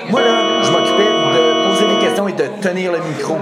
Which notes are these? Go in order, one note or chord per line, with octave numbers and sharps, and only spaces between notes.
A#3 E4 F#4 D#5 C#6 F#6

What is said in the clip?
Moi, là, je m'occupais de poser des questions et de tenir le micro.